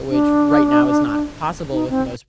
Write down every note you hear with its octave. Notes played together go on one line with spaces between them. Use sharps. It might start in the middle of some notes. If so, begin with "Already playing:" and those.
D4
D#4
C4